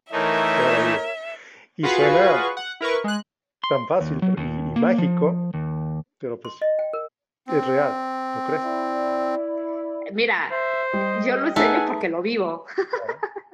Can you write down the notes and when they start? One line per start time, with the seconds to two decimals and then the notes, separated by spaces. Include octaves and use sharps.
0.12 E3 A3 D#4 A#4 C#5 E5
1.83 F4 F#4 G#4 B4 F5 C#6
2.57 F#5
2.81 E4 A#4 B4 C#6
3.04 G#3 F#6
3.64 C6
4.01 D#2
4.22 F#3
4.37 D#2
4.76 A#3
4.98 F3
5.54 D#2
6.45 C6
6.62 D#5
6.79 G5
6.93 A#4
7.48 C4
8.65 E4 D5
10.51 C5 E5
10.93 G3 D#5
11.56 A3 D#4 G#4 B4 F#5 G#5